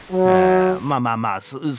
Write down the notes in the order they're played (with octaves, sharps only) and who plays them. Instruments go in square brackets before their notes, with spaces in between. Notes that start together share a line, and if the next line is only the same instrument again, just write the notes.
[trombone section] F#3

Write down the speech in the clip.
えー、まあまあまあそ